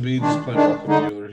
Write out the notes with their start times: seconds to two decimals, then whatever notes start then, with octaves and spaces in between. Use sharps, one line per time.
0.19 D#3 G#3 D4
0.52 D#3 G#3 D4
0.86 D3 G#3 D#4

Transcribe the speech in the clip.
me, just play Walker Buehler.